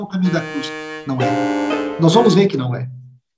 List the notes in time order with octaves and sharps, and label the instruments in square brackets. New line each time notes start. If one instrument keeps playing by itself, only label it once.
[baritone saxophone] D#3
[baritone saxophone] G#2 [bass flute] D4 [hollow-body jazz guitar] G4 C5 F5
[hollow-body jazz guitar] A4 C5 D#5
[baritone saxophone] B2 [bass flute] F#4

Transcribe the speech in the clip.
o caminho da cruz. Não é. Nós vamos ver que não é.